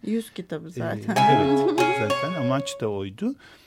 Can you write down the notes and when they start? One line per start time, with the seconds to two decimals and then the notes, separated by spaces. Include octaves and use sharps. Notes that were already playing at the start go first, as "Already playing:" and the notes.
1.16 C#3 E5 G#5
1.78 C#4 G#4
2.10 C#5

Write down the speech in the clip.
Yüz kitabı zaten. Ee, evet zaten amaç da oydu.